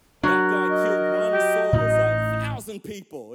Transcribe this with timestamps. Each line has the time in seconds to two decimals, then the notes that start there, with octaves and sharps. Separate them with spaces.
0.23 F#3 D4 A#4
0.70 D#5
1.33 G4
1.73 A1 A2 D#4